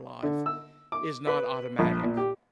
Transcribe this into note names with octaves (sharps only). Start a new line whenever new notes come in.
D3
E6
D6
B4
A#1
A#2
G4